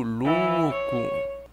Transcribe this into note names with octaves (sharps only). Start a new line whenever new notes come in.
E3
C#5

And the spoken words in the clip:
louco.